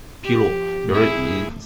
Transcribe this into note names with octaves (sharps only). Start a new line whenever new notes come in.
G4
E4 G#4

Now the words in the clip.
披露，比如说你